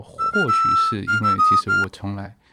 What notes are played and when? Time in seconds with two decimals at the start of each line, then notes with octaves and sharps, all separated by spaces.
0.19 E6
0.33 F6
0.48 E6
1.08 F6
1.23 E6
1.38 D#6
1.68 F6